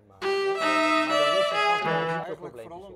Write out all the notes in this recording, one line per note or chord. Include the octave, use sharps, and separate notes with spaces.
G4
D#4 E5
D5 E5
G#4
E3